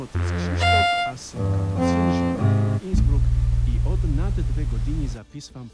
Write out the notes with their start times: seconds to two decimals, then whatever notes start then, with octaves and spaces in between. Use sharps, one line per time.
0.15 F2
0.60 F5
1.34 E2 G2
1.75 F2 C4
2.36 G#2 C3
2.93 D#1 A#1